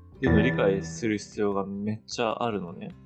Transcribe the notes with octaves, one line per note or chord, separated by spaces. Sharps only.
E2 A6